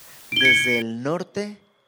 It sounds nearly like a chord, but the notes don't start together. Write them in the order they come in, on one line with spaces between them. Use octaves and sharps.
D7 G7 G#6 C#7